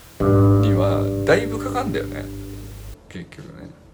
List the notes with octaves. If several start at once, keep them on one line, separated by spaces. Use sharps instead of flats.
G#1 G2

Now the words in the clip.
にはだいぶかかるんだよね。結局ね。